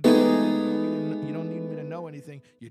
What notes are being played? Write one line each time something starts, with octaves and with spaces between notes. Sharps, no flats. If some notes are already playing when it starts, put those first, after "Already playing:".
G#3 A3 B3 D#4 G4 G#4